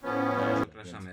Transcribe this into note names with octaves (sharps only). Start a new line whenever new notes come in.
A2 F3 B3 C#4